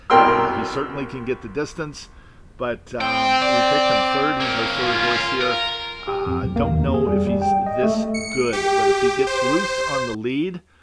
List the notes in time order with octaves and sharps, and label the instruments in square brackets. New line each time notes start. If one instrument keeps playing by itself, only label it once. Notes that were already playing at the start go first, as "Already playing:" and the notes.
[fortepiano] C2 B2 A#4 G5 C6 E6
[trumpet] C4 [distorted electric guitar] G5
[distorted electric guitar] D5
A#3 C#4
[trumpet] F4
[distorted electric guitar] A#4
[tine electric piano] G4
F2
B1
A#3
D#2
F2
G#4
G3
G3
G5
D#5
A3
[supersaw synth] C#7
G4
C5